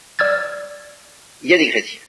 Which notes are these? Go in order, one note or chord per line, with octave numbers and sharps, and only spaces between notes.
D5 E6 F6 G#6 A6